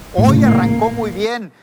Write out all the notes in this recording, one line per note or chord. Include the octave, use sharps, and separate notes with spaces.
A2
C#3
A2
A#3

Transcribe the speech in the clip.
Hoy arrancó muy bien.